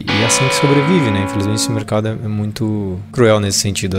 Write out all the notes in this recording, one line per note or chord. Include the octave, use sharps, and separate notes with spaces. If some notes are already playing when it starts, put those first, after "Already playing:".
C#4 B4